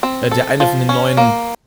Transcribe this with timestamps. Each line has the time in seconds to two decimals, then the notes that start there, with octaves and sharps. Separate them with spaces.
0.03 C4
0.31 A4
0.60 F3
0.89 C#4
1.17 A#3